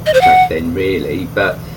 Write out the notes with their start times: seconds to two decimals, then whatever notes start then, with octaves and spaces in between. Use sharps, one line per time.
0.06 D#5
0.14 C5
0.21 F#5